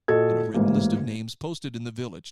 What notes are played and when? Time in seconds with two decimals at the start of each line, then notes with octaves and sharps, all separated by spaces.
0.08 A#2 F4 F#4 A4 D#5 G#6
0.54 A1 G#2 A#3